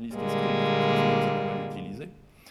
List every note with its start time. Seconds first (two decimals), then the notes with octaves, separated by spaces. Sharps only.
0.13 A#2 D3 G3 G#3 A#3